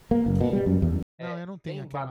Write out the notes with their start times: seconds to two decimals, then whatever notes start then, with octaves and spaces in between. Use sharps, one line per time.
0.11 A#3
0.26 F#1
0.41 B2
0.53 G3
0.66 F#2
0.82 E2